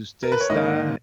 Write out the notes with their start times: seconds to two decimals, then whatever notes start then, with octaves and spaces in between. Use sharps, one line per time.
0.23 A#4
0.32 B4
0.40 C#5
0.50 G#2 D#3 A#3 D#5